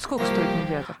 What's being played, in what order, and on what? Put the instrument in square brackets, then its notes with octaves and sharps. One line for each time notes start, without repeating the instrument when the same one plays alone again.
[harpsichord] C2 D#3 A#5 [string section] F3 G4 [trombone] A#3